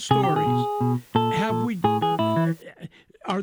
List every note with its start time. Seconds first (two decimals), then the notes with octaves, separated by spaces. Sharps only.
0.11 C3 G#4
0.23 G4
0.29 D#3
0.36 G#4
0.46 B2
0.81 B2
1.15 A#2 A4
1.50 A#2
1.84 A2 G#4
2.01 E3 G#4
2.19 A2 E4
2.36 E3